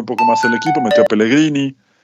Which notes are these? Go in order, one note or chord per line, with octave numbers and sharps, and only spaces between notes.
A5
F#6
F#5
D5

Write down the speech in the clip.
un poco más el equipo, metió a Pellegrini,